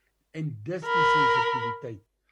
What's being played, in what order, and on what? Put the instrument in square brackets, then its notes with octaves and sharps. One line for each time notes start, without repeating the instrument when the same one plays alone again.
[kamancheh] A#4 B5